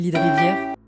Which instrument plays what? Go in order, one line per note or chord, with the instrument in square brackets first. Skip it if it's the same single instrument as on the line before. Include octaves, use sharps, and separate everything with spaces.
[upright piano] C#4 E4 [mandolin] G5
[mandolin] G4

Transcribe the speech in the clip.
lits de rivières,